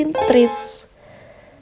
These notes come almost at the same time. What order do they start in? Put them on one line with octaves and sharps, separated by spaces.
C5 G#5 A4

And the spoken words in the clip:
interesse